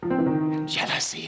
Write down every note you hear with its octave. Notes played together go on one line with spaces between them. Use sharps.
F3
C4
E3
D#3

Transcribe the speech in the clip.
and jealousy.